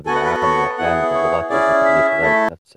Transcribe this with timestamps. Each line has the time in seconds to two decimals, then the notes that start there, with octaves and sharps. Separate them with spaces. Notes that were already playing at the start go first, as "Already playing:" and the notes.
0.06 B3 F#4 A4 G#5
0.15 F#5
0.25 B4
0.42 C#5
0.78 B3 E4 G#4 F#5
1.14 C#5
1.50 C#4 E4 G#4 D5
1.85 E5
2.22 A3 E4 A4